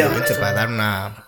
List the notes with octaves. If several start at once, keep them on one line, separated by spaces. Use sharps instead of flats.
G#4
E4
A#4
D5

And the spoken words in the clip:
Estuvo- para dar una.